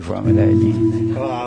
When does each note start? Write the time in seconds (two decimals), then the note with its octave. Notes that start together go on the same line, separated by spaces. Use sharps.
0.25 G2 A#2 E4